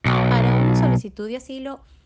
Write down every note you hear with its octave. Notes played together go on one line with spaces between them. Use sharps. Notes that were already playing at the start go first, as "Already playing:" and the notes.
B1